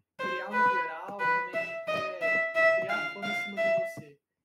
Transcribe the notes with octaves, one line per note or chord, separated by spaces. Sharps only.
C5
B4
B4
E5
D#5
E5
E5
F5
F5
E5